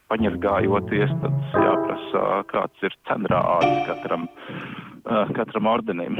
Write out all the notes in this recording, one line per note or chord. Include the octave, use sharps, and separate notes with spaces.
F2
A2
F#2
C#3
E3
C#3
E4 G4 G#4 C5 D#5
D4 F4 F#4 D6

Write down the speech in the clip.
paņirgājoties, tad jāprasa, kāds ir cenrāds katram, katram ordenim.